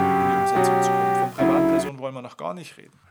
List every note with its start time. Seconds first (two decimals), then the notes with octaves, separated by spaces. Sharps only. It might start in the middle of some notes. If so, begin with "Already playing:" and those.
Already playing: G1 F#2 C#3 F#3 G4
0.55 B2 F#3 C#4 F#4
1.39 D2 C#3 F#3 E4